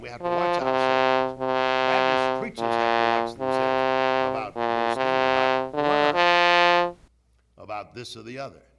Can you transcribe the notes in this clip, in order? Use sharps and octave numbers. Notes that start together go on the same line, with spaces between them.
F3
C3
C3
A#2
C3
A#2
C3
D3
F3